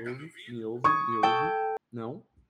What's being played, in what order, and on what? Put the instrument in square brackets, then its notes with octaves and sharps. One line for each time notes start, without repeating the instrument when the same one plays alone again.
[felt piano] C#6 D#6 G#6
[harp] A4 G5 G6